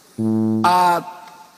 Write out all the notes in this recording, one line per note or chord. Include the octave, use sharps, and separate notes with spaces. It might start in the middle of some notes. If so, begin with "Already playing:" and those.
A2